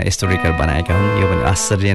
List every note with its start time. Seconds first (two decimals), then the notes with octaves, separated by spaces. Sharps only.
0.23 B3 D#5
0.89 A3 B4 C5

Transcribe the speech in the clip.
यस्तो रेकर्ड बनाएका हुन्। यो पनि आश्चर्य